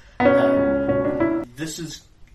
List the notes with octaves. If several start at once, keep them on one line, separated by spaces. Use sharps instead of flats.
B3
B2 C#4
C#2
B2 C#4
D4
E4